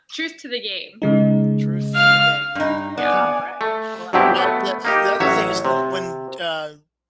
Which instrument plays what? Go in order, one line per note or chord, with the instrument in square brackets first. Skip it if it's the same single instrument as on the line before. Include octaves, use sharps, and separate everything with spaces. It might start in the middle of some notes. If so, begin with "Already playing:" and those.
[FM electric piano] C#3 G#3 D#4
[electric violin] F5 F6
[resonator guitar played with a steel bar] G2 D#4
[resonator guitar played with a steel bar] B3 [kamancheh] D5 G#5
[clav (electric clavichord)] A3
G2 B2 F#3 C4 E4 G4
A3 B3
A#3 D#4 G4
A1 F#3 C#5 E5
C3